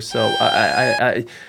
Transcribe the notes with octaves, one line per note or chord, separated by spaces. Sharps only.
G5
G#5